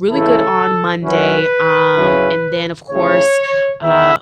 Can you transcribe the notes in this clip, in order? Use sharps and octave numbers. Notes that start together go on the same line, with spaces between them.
C#3 E3 A3 E4 A4
F#2 F#3 C#4 E4 B4
F#2 C#3 F#3 C#4 E4
C#3 E3 A3 C#5
E2 E3 B3 E4 E5